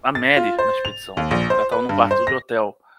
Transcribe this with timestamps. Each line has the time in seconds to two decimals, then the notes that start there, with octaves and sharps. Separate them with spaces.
0.15 A6
0.37 F4
0.59 C5
0.85 F7
1.17 D#2
1.31 A#1
1.50 C5
1.72 B4
1.89 G2
2.11 C5
2.27 A#6